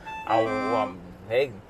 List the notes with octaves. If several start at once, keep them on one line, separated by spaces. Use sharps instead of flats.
A5
E4 C#5 G5 B5
C4 C5 D6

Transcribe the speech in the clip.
I um, hey,